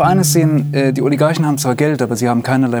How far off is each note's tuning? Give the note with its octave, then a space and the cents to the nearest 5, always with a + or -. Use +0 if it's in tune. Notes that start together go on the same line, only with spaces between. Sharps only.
D3 -10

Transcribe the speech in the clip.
eines sehen, äh, die Oligarchen haben zwar Geld, aber sie haben keinerlei